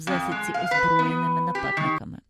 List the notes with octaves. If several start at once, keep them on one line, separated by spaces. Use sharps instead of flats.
F2
G#3
F5
B4
B3
G4
D#3